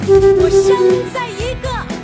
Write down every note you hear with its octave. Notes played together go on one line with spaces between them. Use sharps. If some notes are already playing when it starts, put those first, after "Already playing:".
G4
G4
F#4
G4
G4
F#4